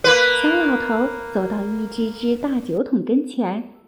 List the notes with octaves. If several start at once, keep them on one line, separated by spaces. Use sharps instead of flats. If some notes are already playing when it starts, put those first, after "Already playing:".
A#3 B4